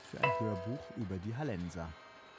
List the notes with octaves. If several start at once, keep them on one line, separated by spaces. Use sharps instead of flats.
B4 E5 B5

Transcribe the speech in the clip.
für ein Hörbuch über die Hallenser.